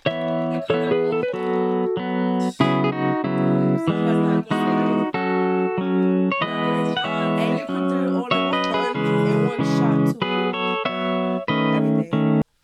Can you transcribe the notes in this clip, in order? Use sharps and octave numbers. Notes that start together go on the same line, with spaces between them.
E3 B3 C#5 E5
E3 B3 A4 C#5
C#5
G#4 B4
A4
B4
F#3 B3 F#4 A4
F#3 B3
C#3 F#3 B3 E4 G#4
G#4
D#4 F#4
C#3 F#3 B3 E4
E3 G#3 B3
E3 G#3 B3 D#4 F#4
F#3 C#4 F#4 A4
F#3 C#4
C#5
E3 G#3 B3 B4 D#5
F#5
E3 G#3 B3 C#5 E5
F#3 C#4
F#3 C#4 C#5 E5
B4 D#5
G#4 B4
C#3 E3 G#3 C#4 G#4 B4
C#3 E3 G#3 C#4
F#3 B3 G#4 B4
A4 C#5
F#3 B3 C#5 E5
D#3 A3 C#4 B4 D#5
D#3 A3 C#4